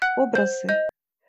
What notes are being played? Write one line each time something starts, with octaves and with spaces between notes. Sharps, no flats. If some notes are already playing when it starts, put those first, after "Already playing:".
F#5 F#6
C5 G6
D#5 G6